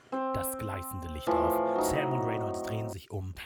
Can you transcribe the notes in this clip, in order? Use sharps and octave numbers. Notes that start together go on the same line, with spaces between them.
C4
A2 E3 F3 F4
F#3 D#4